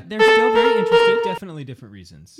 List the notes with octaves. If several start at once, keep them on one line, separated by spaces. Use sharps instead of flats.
A4
A#4
A#4